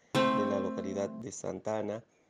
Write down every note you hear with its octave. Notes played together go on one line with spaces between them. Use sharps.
A3 C4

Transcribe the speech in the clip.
de la localidad de Santana,